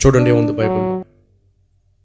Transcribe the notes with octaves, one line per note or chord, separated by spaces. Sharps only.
D4
F#3